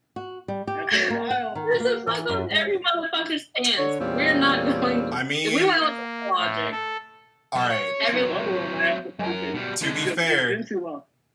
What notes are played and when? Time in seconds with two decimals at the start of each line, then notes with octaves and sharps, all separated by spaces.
0.16 F#4
0.48 G3
0.67 G4
0.91 A3
1.10 A#3
1.31 F#5
1.55 D#3
1.80 A#3
2.07 E3
2.29 F#2
2.51 G#3
3.78 D3 C#5
3.99 E2 A#2 G3 C4 C#4 F5
5.80 A#3
6.37 A2
6.72 A4
7.55 B1 A4
7.70 C#5
8.09 F#3 C4
9.19 F#2 A#4
9.54 B2 G3
9.81 D3 G#3